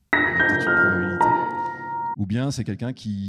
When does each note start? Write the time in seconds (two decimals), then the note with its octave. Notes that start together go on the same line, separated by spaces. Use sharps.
0.13 A#6
0.39 G6
0.67 F6
1.21 A#5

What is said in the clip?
en a peut-être une probabilité. Ou bien c'est quelqu'un